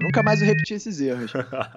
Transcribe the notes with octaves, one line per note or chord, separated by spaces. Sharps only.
E3
C#3
D3
D#3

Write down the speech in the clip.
Nunca mais eu repeti esses erros.